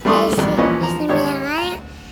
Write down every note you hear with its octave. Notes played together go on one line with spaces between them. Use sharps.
G3 A3 D4 C6 C#6 D#6
A#1 G3
A#2 E3 F3 C#4 B4 D#5
F3 A#5
G#1 G4 C#5
A#5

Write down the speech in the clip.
esse, esse é minha raia é